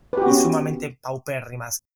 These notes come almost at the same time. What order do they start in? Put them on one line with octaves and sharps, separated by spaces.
B4 G4 F#4 B3 C#4